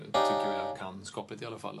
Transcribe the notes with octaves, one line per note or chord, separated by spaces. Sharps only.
D4 D#4 G4 C#5 F5 G#5